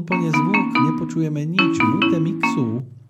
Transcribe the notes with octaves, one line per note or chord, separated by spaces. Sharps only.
A#3 C#4
B3 D#4
A#3 C#4
B3 D#4
C#4 E4
B3 D#4
C#4 E4
A#3 C#4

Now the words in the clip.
úplne zvuk, nepočujeme nič, mute mixu.